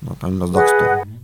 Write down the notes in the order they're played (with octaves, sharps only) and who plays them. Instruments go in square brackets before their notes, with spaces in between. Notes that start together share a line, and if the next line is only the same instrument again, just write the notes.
[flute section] G#4 B4 D#5 F#5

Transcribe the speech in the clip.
там, NASDAQ 100.